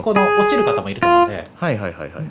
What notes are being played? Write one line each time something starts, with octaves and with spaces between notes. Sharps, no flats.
G#4
F4